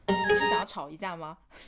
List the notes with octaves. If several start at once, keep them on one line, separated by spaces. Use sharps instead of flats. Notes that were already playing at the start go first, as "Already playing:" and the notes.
G3 A#5
G#5
G#4
A#5